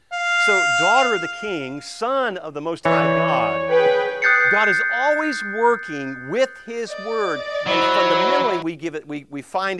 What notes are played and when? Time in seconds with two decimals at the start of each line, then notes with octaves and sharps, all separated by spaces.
0.13 F5
2.85 E3 A3 B4 C#5 D5
3.70 G#4 B4 G5
4.22 D#6 F#6 G6 A6 C7 C#7
6.87 D5 D#5
7.67 F#3 E4 C5